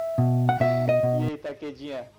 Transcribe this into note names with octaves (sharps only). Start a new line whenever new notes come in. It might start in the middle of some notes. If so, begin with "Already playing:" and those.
Already playing: E5
B2
F#5
B2 E5
D#5
B2